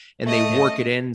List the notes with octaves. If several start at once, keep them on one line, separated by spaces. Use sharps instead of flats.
A3 D#5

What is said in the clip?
and they yeah. work it in.